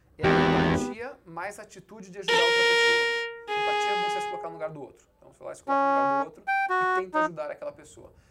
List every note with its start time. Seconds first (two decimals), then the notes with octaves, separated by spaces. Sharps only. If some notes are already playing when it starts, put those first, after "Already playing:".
0.24 G#1 E2 B3 G4
2.28 A#4
3.48 G#4
5.69 C#4
6.48 G5
6.70 F#4
7.14 D#4